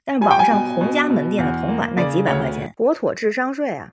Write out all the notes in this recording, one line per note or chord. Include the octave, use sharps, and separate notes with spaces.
G3 G#5
G5
G#5
B2
B2
B2
E2
A#3
C#3 D5
D2 C#5